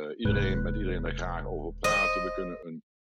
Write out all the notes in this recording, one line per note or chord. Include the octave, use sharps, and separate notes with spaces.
D#1 G#2 C3 B4 F#6
C5 D#5